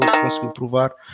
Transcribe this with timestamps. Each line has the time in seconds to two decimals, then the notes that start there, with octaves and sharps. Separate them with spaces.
0.02 D#3
0.08 A3
0.13 D#3